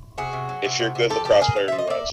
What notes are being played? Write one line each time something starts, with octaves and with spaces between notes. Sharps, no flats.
C3 F#4 G#4
C3
F#3
C3
C3
C3
F3 G4 A4
A#3 G4 A4
A#3 G#4 A#4
F3 F5
F3 E5
D#5
A#3 D5 E5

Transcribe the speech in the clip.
If you're a good lacrosse player, we want